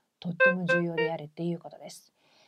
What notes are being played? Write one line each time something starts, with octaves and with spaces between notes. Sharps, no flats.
C5
C5
A#4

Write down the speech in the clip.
とっても重要であるっていうことです。